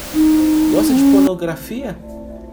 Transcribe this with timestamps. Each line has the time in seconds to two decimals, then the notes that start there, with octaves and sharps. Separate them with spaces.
0.14 D#4
0.89 C4
0.97 C#4